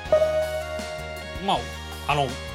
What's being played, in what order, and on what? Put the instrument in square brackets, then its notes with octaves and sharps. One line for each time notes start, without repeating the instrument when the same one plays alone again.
[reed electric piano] D#5